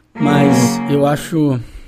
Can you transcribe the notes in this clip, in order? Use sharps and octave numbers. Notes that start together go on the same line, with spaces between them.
C#3 F#3 A#3